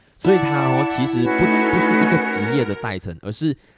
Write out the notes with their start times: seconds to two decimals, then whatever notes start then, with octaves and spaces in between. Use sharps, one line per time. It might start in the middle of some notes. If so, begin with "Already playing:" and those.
0.25 E4 D5 F#5 A5
1.22 A3 C#4 D#4 F#4 B4
2.13 A#4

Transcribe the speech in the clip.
所以他哦其实不不是一个职业的代称，而是